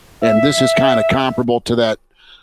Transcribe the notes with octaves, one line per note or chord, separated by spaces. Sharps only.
E5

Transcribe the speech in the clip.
and this is kind of comparable to that